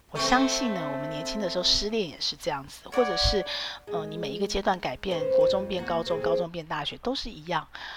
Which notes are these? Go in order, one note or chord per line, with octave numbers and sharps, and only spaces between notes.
A3 C4
C#5 D5 F#5 B5
G#3
C#4 B4 C5
F2
A#3 F#4
C4 G#4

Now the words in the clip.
我相信呢，我们年轻的时候失恋也是这样子，或者是呃你每一个阶段改变，国中变高中，高中变大学都是一样。